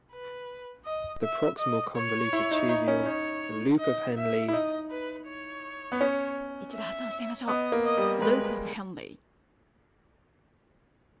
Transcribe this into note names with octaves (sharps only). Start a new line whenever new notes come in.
B4
D#5
E5
D#5
C#5
E4
D#4
D#4
C#4
D#4 C#5
D#5
E5
E4
D#4 D#5
B4
C#5
B3
C#4
E5
B3 D#5
A#3
D#5
G3
G#3 B4